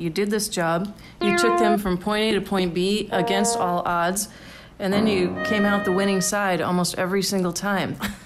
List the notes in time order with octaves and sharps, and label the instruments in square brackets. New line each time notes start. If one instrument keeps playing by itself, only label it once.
[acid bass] F4
[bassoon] A#3
[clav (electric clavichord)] G1 F#2
[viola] D#5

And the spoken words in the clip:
You did this job, you took them from point A to point B against all odds and then you came out the winning side almost every single time.